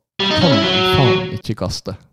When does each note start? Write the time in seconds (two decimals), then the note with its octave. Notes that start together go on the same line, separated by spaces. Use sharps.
0.20 G3
0.31 D#4
0.41 C#4
0.52 E4
0.63 F#3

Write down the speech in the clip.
kan jeg faen ikke kaste.